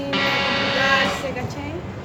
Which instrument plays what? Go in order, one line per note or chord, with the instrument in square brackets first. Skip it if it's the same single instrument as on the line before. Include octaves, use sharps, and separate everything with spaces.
[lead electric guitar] G3 C#4